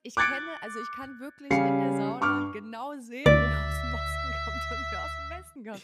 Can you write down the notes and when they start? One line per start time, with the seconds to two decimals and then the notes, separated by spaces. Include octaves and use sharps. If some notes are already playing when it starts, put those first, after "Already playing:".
0.17 D6 F#6 G#6 A6 C#7 D7
1.50 C#3 G3 C#4 F5 C7 C#7
2.21 G2 C#6 D6 F6
3.26 D2 D5 E5